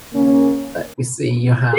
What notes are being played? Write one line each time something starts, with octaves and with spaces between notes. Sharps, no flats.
D#2 C#3 A#3 C#4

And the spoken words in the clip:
Let me see your hand.